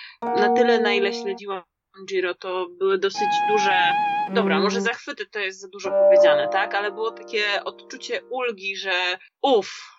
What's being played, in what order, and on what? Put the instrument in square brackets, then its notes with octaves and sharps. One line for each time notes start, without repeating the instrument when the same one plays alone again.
[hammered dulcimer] A#3 F#5
[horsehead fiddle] G#5
G3
[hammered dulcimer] G3 D4 A#4
D#4 F4